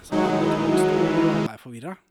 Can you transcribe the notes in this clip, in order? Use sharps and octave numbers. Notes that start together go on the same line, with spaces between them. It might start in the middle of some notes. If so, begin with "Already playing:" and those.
D#3 F#3 G#3 D#4
E3
F#3
E3